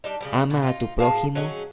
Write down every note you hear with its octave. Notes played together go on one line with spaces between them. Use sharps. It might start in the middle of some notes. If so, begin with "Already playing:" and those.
G3 D4 D#4
C#3 F3 G3
B2
D#4 F4
A2 G#4 F5 A5
F#3 C#4 D#4 G#4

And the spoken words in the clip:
ama a tu prójimo